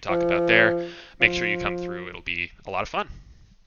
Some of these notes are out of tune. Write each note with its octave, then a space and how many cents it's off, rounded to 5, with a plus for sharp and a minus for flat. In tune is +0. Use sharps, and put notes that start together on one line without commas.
F3 -30
F3 +10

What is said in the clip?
talk about there. Make sure you come through. It'll be a lot of fun.